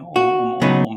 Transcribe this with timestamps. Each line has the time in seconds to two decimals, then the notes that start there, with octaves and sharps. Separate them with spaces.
0.16 F#4
0.61 C#3 F#3 B3 D#4